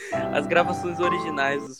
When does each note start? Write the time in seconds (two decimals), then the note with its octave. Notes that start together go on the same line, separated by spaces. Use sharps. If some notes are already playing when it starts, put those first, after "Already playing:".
0.12 C2 B2 G3 C4 E4 E5
0.58 G1 G2 E3 G5
1.03 A2 F#3 A3 E4 G4 C6
1.49 E3 A3 E4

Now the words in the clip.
As gravações originais dos